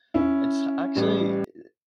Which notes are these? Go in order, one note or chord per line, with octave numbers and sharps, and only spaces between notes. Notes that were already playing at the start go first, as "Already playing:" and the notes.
C#4 E4
A1 A2 G3